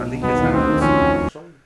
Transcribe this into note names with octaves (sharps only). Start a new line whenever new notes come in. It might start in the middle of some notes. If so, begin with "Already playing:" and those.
Already playing: B1 B2
B1 B2 B3
D#2 D#3
E2 E3
D2 D3 C4
D#2 D#3
F2 F3 C#4